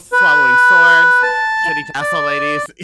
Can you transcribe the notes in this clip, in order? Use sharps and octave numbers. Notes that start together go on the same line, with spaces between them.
B4
A5
D5